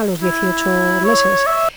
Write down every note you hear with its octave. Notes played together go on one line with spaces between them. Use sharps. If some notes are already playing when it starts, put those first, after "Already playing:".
E4
C#5
E5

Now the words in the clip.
a los 18 meses,